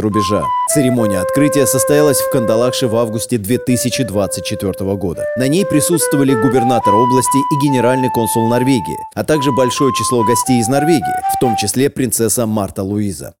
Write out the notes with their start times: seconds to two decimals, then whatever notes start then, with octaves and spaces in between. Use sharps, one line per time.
0.13 C6
0.41 C6
0.45 B5
0.69 E5
0.97 C5
3.48 B4
3.68 D5
3.90 D5
4.11 C5
5.15 D5
5.57 C5
5.91 A4
5.99 B4
6.27 A4
6.55 G5
6.83 B5
7.24 B5
7.66 A5
9.34 B5
9.76 C6
10.18 B5
10.46 G5
10.73 F#5
11.01 F#5
11.22 G5
11.43 G5